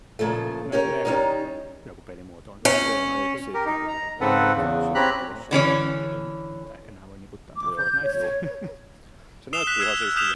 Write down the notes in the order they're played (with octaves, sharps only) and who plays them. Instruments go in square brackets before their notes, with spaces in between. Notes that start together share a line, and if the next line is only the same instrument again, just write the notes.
[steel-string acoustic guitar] A#2 C#3 F3 A3
C#4 G4 A#4 C#5
D#3 F#3 G3 C#4 D#4
C#4
[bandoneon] G4 A#4
D#4
A#5
G#2 C#3 C4 A4 B4 F#5
E2 C#3
C4 C#4 G4 A#5 B5 F#6
[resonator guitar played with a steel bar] D3 E3 C#4 C#5
[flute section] D6
G6
C#5
[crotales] D#6 E6 C7 E7 F7 G7
F#6 B6 F7
E6 G#6 C7 G7
F6
D#6 F6 G6 B6 E7 F7